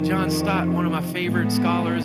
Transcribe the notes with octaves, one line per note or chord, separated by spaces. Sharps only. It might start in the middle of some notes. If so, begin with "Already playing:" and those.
Already playing: F2 C3 D#3
A2 E3 G#3 B3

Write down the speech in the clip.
John Stott, one of my favorite scholars.